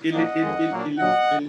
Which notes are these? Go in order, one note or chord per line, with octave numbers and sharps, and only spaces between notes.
A#2 F3 A#3 D4 D#5 F#5
F2 D#3 G#3
A#2 F#3 A#3 D4
A#2 F#3 D4 D#5 F#5